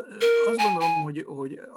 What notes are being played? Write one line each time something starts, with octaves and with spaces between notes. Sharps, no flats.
A#4
G#5
G#5